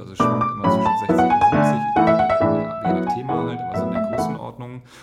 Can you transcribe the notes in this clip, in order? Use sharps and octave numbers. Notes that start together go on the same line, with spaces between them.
B2 A3 D4 D6
D6
A2 F#3 C#4 B5
A5
F#3 B3 E4
F#5
G#5
G#5
D3 A3 D4
E3 A3 E4 F#5
E5
F#5
E5
A2 E3 G#3 D4 E5
F#3 B3 E4 F#5
G#5
E3 G#3 B3 F#5
A2 F#3 B3 E5
E5
E5
E3 A3 E4 F#5